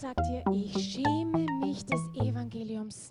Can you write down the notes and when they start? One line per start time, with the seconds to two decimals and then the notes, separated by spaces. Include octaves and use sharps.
0.18 E2 F5
0.46 G3
0.75 G3
1.05 A2 A5
1.34 E3
1.48 A#5
1.63 G3
1.92 E3 C#6
2.20 A2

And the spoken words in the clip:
sagt hier, ich schäme mich des Evangeliums